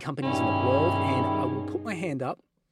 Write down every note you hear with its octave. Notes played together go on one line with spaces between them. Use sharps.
G2 B2 D#3 G3 C#4 D#4 E4 G#4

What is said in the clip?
companies in the world. And I will put my hand up.